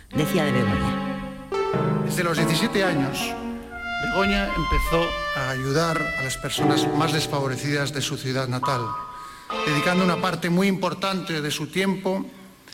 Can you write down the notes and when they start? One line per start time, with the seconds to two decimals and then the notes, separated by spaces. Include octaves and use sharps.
0.13 D3 G3 C4 C#4
1.52 G4 A4
1.73 C3 D#3 F#3 G#3
2.37 D#3 A3 C#4 E4
2.60 E4
2.84 C#4 F#4
3.21 A#3
3.72 F5
4.49 C6
4.88 D5
5.82 E5
6.57 B2 D3 D#3 G3
8.63 B5 C#6 D#6
9.50 A3 C5 D#6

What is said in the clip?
decía de Begoña. Desde los 17 años, Begoña empezó a ayudar a las personas más desfavorecidas de su ciudad natal, dedicando una parte muy importante de su tiempo